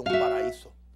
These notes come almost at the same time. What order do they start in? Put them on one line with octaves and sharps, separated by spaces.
F5 F#4 E5